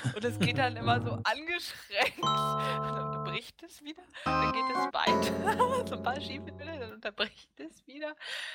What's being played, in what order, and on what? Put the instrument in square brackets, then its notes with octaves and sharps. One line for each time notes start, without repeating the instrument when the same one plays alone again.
[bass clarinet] G#2
[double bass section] G#1 A#2
[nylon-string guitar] D2 [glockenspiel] C6 E6
[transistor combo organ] D#2 D#5 E6 [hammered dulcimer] C4 G5
[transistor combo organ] C6
[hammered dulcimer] C#4 F#4
[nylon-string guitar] F#2 [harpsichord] C3 F3 F#3 [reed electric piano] G#3 A3 [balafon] B5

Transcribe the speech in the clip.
Und es geht dann immer so angeschränkt. Und dann unterbricht es wieder. Dann geht es weiter. so ein paar Schiefenbilder, dann unterbricht es wieder.